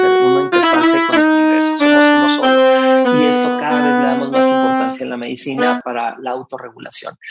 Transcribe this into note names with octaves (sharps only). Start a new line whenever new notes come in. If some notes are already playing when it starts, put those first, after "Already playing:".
Already playing: F#4
F4
E4
D#4
E4
E4
D#4
D4
C4
B3
B3
C4
B3